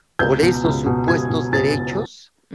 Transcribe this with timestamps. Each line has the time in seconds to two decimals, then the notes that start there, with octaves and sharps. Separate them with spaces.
0.19 C#2 G6
0.42 B2
0.64 C#2
0.86 B2
1.08 C#2 G#6
1.30 B2
1.52 C#2 A6
1.74 B2